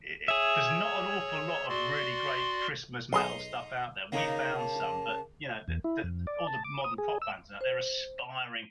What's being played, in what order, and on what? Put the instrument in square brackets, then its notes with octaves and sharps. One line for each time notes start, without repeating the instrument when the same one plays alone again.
[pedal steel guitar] G#4 E5 [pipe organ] C#5
[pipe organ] F#4 D5 C6
[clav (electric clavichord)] B1 G#4 [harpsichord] D#4 C6
[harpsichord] C#3 A#3 [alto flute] D#4
[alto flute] A5
[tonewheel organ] E2
E4
F2
D5
A5
D6
D#6
G#4
E6
[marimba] C5